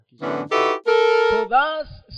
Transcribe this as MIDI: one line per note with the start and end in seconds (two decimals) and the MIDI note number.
0.21 0.42 42
0.21 0.42 45
0.21 0.42 50
0.21 0.42 52
0.21 0.42 59
0.21 0.42 61
0.51 0.72 63
0.51 0.72 64
0.51 0.72 66
0.51 0.72 67
0.51 0.72 69
0.51 0.72 71
0.87 1.42 69
0.87 1.42 70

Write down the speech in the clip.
kizungu pia. For thus